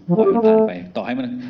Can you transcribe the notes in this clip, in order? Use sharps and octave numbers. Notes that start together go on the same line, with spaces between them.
F3
A3
G4
A#3
A3